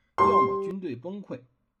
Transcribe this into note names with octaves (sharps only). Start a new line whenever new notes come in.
G3 C6